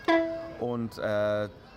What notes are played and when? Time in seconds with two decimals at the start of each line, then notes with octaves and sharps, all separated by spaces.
0.08 E4 E5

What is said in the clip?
Und äh, da